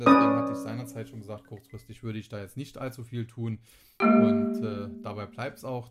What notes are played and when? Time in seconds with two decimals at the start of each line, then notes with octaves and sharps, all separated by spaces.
0.06 C#4 B4 D5 D#6
4.00 G#3 A#3 G4